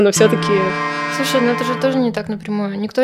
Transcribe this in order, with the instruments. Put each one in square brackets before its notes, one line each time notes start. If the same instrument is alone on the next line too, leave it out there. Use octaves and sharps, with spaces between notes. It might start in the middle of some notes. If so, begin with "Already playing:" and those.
[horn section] D3 [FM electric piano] E3 [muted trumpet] A#3 [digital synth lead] C6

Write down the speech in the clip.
но все-таки. Слушай, ну это же тоже не так напрямую. Никто